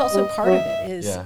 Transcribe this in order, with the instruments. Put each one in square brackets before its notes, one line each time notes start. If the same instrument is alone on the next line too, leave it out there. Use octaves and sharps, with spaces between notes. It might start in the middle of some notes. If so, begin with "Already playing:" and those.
Already playing: [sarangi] D#5
[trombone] G3
[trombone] F#3 [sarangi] E5